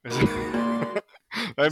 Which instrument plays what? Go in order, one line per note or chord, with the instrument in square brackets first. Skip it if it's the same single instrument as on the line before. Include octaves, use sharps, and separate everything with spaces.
[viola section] D#3 G#3 F#4 [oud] A#3 C4 B4 [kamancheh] D#4
[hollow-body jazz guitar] A#2 [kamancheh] D5 C6